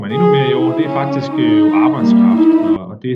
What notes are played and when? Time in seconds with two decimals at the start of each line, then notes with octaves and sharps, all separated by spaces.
0.11 G#4
0.56 E4
0.87 C#4
1.32 D#4
1.96 G3 A#3
2.35 D#4 E4